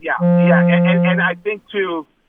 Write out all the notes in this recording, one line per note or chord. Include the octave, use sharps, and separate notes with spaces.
F3